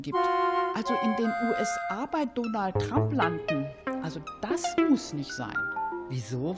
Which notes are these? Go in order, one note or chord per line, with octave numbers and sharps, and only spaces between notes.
F4 F#4 C6 F6
C#5 F#5 G5 C6
F5 D#6 F#6 G6
E6
G#2
A2
G#4
D#5
C4
D#6
F4
F5
E4
F#6
F6
A5
F4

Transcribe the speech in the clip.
gibt. Also in den USA bei Donald Trump landen. Also das muss nicht sein. Wieso?